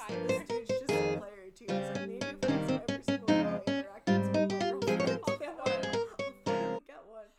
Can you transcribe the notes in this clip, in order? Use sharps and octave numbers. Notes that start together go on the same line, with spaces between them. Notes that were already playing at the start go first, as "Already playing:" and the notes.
G2 F3 A#3
C5
A#4
C5
F2 D#3 A#3 G#4
C#3 G3 C4 F4
C#4
C#4
C4
C3 D#3 G3 A#3 C#4
C4
C#4
C#4
F2 C#3 F3 G#3 C4 D#4
C#4
G#2 G3 C4 F4
D#4
G4
F4
A#4
G#2 F3 G#3 C4 G#4
C#5
C5
C#5
C#3 F3 G#3 C4 C5
G#4
A#4
C#5
C#3 F3 G#3 C4 A#4